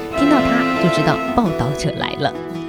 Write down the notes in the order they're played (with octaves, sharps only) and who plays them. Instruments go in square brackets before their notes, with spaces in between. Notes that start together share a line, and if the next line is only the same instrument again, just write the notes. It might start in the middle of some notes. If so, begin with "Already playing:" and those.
[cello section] C4 F4 E5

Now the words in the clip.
听到它就知道报道者来了。